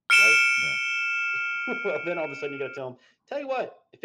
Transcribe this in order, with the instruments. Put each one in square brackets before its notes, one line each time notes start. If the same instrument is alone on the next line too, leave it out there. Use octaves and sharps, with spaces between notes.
[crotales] F6 C#7 D7 E7 G7